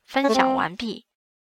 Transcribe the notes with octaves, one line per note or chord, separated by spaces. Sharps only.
C#4
A3
C4